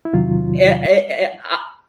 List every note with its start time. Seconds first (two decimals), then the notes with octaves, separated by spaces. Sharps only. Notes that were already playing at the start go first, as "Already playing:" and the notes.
0.05 E4
0.13 E2 C3 D#3 F#3 F4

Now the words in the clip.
é, é, é a,